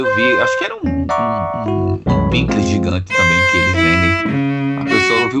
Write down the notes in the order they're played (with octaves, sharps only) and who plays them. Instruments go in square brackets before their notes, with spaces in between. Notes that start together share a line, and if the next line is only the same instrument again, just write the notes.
[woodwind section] C5
[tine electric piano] E2 C#4
D5 E5 F#5 A#5 C#6 D6
E4 F#4
C2 F#2 E3 G#3 C#5 B5
B1 B2 E3
G#3 C4 F4
[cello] C5
E4
C#3
F#4